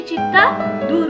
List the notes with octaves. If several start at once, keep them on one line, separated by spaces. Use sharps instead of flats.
G#2 G5
G#2
E5
G3
E5
G#2
C#5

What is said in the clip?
चिंता दूर